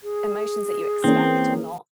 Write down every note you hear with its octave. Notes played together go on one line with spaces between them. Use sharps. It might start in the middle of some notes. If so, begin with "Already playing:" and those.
G#4
E3 A#3 C4 C#4